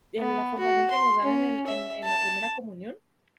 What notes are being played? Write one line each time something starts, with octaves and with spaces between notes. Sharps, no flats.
B3
F#4
C6
C#4
E5
A5